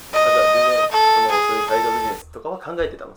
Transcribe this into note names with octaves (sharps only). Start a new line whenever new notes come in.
D#5
A4
G#4
A4